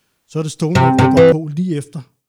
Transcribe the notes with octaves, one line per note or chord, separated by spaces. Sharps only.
C3
C3
E3